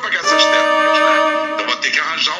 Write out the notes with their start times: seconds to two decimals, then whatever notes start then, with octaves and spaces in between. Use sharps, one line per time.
0.23 D#4 D5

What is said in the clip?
pagar essas térmicas, né? Então vai ter que arranjar